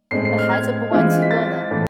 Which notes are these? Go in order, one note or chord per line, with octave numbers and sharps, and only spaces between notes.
A2 G#3 C4 C7
C7
F6
G#6
E3 G#3 C4 F4
B6
A6
A2 E3 A3